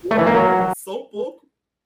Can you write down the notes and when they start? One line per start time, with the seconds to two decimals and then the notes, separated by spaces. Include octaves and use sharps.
0.11 A3
0.19 E3
0.27 A#3
0.34 F#3